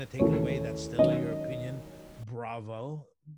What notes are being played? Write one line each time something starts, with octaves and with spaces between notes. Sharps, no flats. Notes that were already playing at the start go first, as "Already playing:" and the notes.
D#2 C#3 E3 A3 C#5
D#3 F#3 C#4 D#5